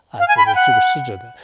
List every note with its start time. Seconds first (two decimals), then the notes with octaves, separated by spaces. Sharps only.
0.19 F5
0.28 G#5
0.37 B5
0.46 G5
0.55 F#5